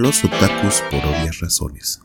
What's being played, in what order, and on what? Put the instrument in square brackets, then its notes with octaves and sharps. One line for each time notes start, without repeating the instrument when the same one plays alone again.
[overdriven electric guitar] A3
[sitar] E3 G3 C4
[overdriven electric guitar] A#2
A4 A#4
D4 F#4
[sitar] E4